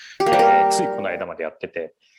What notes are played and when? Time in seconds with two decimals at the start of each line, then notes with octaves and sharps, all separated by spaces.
0.20 G4
0.26 A#3
0.33 G3
0.39 A#4